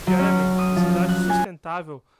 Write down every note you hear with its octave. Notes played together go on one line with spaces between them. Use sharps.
F#3
C#4
D#6
F3
F#6
G#5